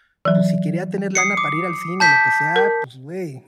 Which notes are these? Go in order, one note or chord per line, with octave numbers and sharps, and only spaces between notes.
E3 F#3
D#6 C7 C#7
D6
A5 G6 B6
A#4